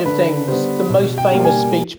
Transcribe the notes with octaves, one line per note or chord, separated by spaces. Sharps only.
D3 B4
G3 B3 C5
B2
G5
G3 A#3
G#5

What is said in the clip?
of things, the most famous speech